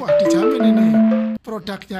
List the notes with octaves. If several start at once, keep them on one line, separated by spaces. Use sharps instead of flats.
D5
E4
A4
A3
A3
A3
C5